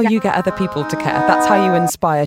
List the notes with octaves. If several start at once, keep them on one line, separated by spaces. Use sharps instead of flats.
C4
G#3
D#4
B3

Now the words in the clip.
yeah. you get other people to care. That's how you inspire